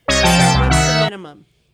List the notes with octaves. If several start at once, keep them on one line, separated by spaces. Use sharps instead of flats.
C2 C#5 D#5
F3 G5 A5
C3 G5 A5
C2
D#3 E5 F#5